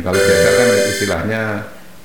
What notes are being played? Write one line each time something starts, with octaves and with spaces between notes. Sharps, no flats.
G4 B4 D5 F6 G6 A6 C7